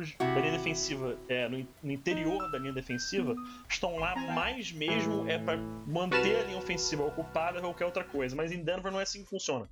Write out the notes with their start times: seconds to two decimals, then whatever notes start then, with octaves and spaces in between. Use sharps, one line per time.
0.20 C3 E4 F#4
2.11 D#4
2.40 E6
2.90 G6
3.18 B3
3.37 D#6
3.98 G#1 C6
4.16 C4 G#5 A#5
4.28 B3 F5 G5 A5
4.42 C2 A5
4.88 A2 E3
6.11 C2 F#4 B4 A5 F6 E7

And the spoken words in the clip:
da linha defensiva, é, no, no, interior da linha defensiva, estão lá mais mesmo é para manter a linha ofensiva ocupada ou qualquer outra coisa. Mas em Denver não é assim que funciona.